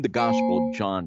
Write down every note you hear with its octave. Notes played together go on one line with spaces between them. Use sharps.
A#3 C5 G#5